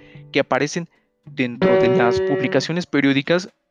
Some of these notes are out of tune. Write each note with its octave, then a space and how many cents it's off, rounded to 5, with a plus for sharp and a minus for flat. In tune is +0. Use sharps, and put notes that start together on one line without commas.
F#3 +40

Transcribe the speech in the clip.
que aparecen dentro de las publicaciones periódicas,